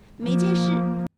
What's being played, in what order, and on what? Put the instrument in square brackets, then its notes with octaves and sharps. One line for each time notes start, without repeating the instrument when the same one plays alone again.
[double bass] F3 A#3